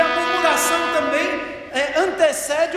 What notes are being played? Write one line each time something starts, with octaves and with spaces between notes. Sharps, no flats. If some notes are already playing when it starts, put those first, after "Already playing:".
Already playing: B3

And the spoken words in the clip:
a murmuração também é, antecede